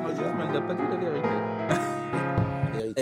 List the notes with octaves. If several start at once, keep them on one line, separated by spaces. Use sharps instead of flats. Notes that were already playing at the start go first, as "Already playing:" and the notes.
Already playing: B1 E4 F#4
D#4 F4
A2 F3
F4 G4
B1 F#4 G#4
B4
A2 F3 G#4 A#4
E4
C#2 D#4 F4
C#3 F3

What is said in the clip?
d'ailleurs. mais elle n'a pas dit la vérité. oui, vérité.